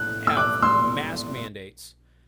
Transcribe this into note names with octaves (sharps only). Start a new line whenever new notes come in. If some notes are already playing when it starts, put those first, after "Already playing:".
Already playing: A2 F#6
E6
D6 F#6
C6 E6